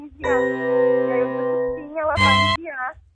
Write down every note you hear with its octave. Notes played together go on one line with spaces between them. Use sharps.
C3 B4 B5 A#6
G2 E5 C6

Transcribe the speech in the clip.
enviar. E aí eu digo sim, ela vai enviar